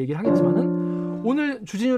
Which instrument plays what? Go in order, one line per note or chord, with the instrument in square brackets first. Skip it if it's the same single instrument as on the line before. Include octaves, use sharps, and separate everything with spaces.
[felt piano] F3 D4 F4 C#5